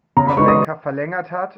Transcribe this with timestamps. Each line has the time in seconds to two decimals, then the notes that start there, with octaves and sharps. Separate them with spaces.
0.17 C#3 A#5
0.27 B5
0.37 G#3 B3 D#4 C#6
0.48 D#6